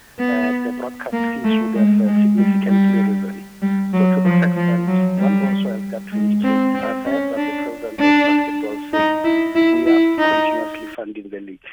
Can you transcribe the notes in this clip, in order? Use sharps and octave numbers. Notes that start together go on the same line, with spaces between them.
B3
A#3
A3
G#3
G#3
G3
G3
G3
F#3
F3
F3
F#3
G3
G#3
C4
C4
C#4
D4
D4
D#4
E4
E4
E4
D#4